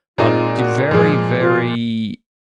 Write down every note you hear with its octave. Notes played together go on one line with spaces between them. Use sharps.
A#2 G#3 C4 D#4 F4
F#4
A#2 F3 G#3 G#4
F4